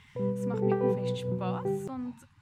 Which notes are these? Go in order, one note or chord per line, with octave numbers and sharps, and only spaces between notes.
B2 G3 B4
B2 G3 G4 A4
G4
B4
F#3
B2
B2 F#3
D3 G3 G4